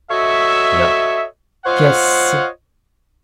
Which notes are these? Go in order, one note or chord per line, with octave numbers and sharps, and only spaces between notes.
F#4 A4 C#5 D#5 E5
F4 C5 C#5 D#5 F5 F#5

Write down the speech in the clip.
Ya. Qu'est-ce?